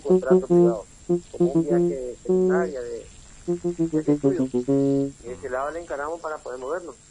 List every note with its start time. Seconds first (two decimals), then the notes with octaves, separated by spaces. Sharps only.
0.10 F#3
0.30 F#3
0.50 F3
1.09 F3
1.40 F3
1.55 E3
1.70 F3
2.29 F#3
3.48 F3
3.64 F3
3.79 E3
3.93 D#3
4.08 D3
4.24 C#3
4.39 C3
4.54 B2
4.68 C#3